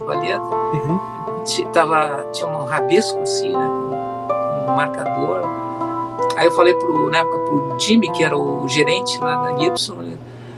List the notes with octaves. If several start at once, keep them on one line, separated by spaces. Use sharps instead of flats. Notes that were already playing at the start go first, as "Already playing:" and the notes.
Already playing: A3
F4
A3
A3
A3
A3
D5
D5
G4
F5
C4
F5
D5
C4
F5
E4
E4
B4
B4
B4
E4
E4
F3
B3
B3
B3
F4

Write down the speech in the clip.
palheta, uhum. tava, tinha um rabisco assim, né, com um marcador, Aí eu falei pro, na época pro Jimmy, que era o gerente lá da Gibson,